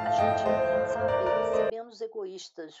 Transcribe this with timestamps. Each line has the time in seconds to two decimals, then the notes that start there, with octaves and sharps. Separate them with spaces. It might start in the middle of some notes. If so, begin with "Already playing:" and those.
Already playing: A2 F3 F5 A5
0.18 A2 D#5 G5
0.46 A2 C5 D#5
0.73 A2 C5
0.90 C5
1.00 A2
1.08 A#4 D5
1.26 A3 A#4 D5
1.53 A3 C5 D#5